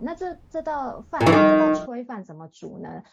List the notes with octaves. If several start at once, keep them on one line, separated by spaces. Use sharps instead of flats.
A#2
E3
D#3